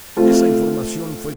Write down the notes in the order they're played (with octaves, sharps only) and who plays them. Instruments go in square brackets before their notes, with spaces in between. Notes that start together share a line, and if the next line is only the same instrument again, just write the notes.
[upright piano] A3 C4 F4